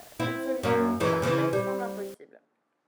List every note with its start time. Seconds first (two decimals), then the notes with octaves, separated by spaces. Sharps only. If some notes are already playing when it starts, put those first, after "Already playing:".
0.20 C4 E4
0.63 F#2 A#3
1.00 F#2 E3 G#3
1.22 C#3 E3 C4
1.53 G3